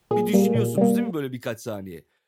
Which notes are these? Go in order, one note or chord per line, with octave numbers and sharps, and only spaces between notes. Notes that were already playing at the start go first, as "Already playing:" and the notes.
A#2 G#4
G3 A#3
A#2
G3 A#3